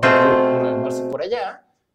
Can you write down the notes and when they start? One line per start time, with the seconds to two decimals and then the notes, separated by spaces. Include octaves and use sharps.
0.03 B2 A3 C4 F4 G#4 C5